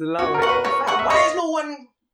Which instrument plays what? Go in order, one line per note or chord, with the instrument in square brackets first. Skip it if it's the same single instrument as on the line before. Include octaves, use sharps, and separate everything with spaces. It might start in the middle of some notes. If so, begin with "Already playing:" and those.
[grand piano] F#4 [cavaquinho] C#5
[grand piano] A#4
[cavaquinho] F#5 C#6
[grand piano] B4
[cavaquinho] C#5
F#5 C#6
[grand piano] E5
[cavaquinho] C#5 [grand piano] D#5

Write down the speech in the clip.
Allow it. fam. Why is no one,